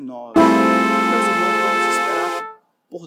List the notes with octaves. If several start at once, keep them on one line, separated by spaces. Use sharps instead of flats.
G3 A3 C4 E4 F4 G#4 A4 C5